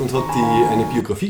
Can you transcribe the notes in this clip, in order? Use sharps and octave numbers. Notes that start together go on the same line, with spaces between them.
D#3 A#5 C#6
G#5 B5
D#3
F5 G#5
A#3
F#3